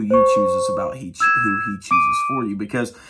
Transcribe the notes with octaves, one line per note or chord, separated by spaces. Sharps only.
C5 C#6
E6 G#6 E7
D6 D7 D#7